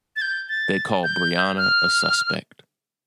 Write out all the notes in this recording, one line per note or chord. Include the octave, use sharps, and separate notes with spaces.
A6
G6
A6
G6
F6